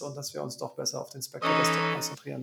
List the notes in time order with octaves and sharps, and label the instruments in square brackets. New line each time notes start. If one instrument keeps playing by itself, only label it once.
[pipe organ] E3 A4 [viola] C#4 D#4 [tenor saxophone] D#5